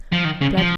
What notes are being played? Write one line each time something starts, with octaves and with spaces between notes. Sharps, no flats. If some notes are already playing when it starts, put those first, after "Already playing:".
F3
D#3
C#3
F3